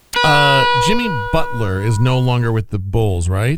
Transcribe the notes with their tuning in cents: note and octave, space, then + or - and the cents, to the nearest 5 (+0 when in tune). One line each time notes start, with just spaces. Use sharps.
B4 -30